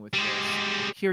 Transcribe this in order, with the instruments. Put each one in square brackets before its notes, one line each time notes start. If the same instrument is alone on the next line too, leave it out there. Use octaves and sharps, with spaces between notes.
[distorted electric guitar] G3 G#3